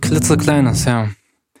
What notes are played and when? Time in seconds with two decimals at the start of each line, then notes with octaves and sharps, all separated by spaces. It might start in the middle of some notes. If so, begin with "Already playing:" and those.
0.03 F1 G#2 F3 B3
0.31 E1 E3 D4
0.70 B1 E2 C#3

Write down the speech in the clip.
klitzekleines, ja.